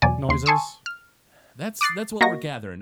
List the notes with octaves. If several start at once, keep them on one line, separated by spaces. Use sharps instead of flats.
E2 B2 F#3 D5 G#5
D#2 C6
G#5 A5 C6 C#6 D#6 E6
F6
D6 D#6 F#6 A6 C7
A#3 F#4 A#4 D#5 C#6 A#6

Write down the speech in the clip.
noises. That's that's what we're gathering.